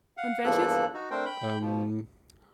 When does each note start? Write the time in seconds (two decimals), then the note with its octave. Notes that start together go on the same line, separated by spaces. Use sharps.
0.17 F5 F#5
0.44 E2 G2 F3 A#3 A4 F#6
0.94 D#4 F#4
1.11 A3 C4 D4 A#4 C5 G5
1.26 G5 B5 G6
1.61 B2 F3